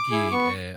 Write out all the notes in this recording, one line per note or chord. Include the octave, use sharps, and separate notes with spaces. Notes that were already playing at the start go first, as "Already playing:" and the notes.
Already playing: D6
E4 G#4
B3 C#6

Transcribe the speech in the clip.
que é,